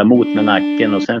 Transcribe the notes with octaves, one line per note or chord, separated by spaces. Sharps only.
D4